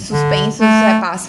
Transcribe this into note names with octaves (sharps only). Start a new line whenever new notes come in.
D3
A3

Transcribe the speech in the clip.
suspensos os repasses